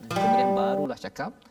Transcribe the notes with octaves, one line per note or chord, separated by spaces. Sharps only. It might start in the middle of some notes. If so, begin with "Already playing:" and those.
F3
G3